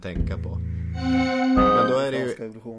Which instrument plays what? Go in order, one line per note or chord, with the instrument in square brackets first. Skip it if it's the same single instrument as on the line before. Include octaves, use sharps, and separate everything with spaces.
[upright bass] E2 A2
[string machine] C4 F#5 C#7
[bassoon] G#2 [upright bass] F#3 D4 [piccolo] D#6 [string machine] G6